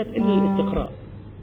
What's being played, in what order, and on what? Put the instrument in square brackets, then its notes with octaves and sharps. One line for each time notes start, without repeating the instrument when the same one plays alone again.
[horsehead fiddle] G3